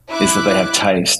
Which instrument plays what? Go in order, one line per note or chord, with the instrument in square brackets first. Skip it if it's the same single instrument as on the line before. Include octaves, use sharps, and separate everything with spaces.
[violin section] E4 D6 F#6